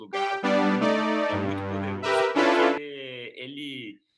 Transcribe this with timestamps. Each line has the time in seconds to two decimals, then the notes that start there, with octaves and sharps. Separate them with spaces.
0.13 G4 G5
0.42 G3 B3 D4 D5
0.80 A3 D#4 D5
1.32 G2
2.02 G4 A#4 B4 E5
2.34 C#4 D4 E4 F4 A4 B4